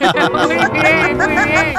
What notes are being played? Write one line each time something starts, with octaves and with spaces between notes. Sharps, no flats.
F#3 B4
B2 B4
A3 C5
C2
F#3
B2
A3
C2